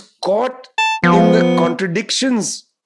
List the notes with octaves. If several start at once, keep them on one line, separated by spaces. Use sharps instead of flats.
A5
F3 B3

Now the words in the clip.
caught in the contradictions